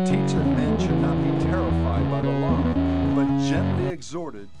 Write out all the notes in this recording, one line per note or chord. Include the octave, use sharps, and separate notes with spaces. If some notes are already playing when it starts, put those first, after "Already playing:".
Already playing: F#3
C#3
E2
C#4
B3
E2 A3
F#3
C#3 E3
C#3
E2
E2
C#3
C#3
E2 B3
C#4
B3
E2 C#4
C#3
C#3
F#2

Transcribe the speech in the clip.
teaches that men should not be terrified by the law, but gently exhorted